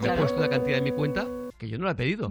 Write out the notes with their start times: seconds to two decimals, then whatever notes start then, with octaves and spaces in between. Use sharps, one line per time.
0.03 B3
0.21 C#5
0.38 B3
0.55 B3